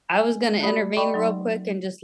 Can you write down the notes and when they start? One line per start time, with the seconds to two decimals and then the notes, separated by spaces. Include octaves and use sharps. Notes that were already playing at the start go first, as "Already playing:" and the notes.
0.12 G#5
0.60 A3 F#4 G4 D5 B5 D#6
0.97 D5 D#5 G5 B5 C#6 D6
1.14 F#3 D#4 C6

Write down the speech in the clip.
I was going to intervene real quick and just